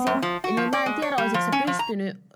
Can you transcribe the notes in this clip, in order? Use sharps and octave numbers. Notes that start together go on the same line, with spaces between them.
F#2
F3
F#4
F3
D5
G#3
C#5
G3
F3
C#4
F3
A#5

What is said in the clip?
sit, niin mä en tiedä, olisiko sä pystynyt